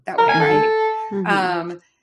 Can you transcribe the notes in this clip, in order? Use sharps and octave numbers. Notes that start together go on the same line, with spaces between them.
A#4
G#5
A4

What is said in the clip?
that way Mhm. right Mhm. um